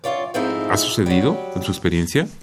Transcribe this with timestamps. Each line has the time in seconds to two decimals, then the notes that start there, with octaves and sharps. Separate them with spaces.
0.04 F#2 F4 C#5 D5
0.34 G#2 F3 A3 C4 D#4 E4
1.06 F#3 G3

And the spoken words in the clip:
¿Ha sucedido en su experiencia?